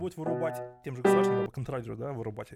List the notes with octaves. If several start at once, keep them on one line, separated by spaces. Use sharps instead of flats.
B2
B2 G3 G4